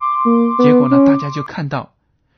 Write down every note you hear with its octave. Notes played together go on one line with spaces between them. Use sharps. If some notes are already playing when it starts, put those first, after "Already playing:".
Already playing: C6 D6
A#3
B3
C#4